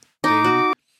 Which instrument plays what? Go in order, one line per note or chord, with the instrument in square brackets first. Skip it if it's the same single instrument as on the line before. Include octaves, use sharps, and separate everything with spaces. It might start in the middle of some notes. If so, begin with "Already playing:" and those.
[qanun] D#4 [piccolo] D6
[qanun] F#4